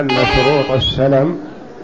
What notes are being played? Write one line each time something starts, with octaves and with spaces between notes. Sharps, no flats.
G#4
D4
G4
G#4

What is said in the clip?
أن شروط السلم